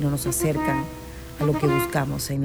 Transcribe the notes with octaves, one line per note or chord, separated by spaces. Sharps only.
F4
F4
D#4
D4
D#4
G4
F4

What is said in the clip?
no nos acercan a lo que buscamos en